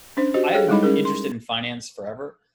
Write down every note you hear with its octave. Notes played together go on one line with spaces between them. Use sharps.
C#4 D4 C5
F#4 G4 C5 D#5
G#4 A4 C#5 F5 G5
G3 G#3 D#4 E4 D#5 B5
C#4 G#4 A#4
C6